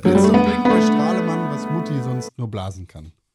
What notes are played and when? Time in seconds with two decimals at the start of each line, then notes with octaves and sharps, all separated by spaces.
0.05 F#3
0.15 G3
0.24 A3
0.34 B3
0.65 B3
0.70 A3